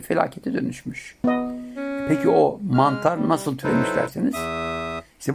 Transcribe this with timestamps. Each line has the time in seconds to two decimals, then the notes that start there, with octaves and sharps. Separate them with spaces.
1.24 B3 D#5
1.77 C#4
2.74 G#3 F6
3.15 G3
3.64 F#3 D#4 E4 A4 B4 C5
4.33 E2 E5 D#6